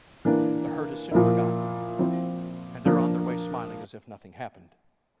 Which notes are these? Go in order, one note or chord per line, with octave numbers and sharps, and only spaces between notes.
E3 A#3 D4
A#2 F3 A#3 E4
F3 C4 E4
F3 A#3 D4